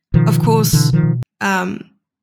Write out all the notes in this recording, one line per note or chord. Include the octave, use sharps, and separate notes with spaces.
B2 D#3 F3
B2
B2 D3 E3
D#3 F3
B2